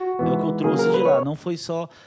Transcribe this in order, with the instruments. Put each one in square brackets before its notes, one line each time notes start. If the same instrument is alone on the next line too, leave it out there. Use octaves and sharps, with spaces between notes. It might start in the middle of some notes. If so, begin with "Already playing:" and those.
Already playing: [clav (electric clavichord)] F#4
G#2 E3 B3
C#3 F#3 A#3 G#4
A#4
B4
C#5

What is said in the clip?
É o que eu trouxe de lá. Não foi só.